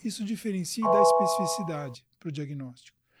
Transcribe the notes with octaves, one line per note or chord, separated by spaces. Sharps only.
B4 E5 G#5 A#5 C6 C#6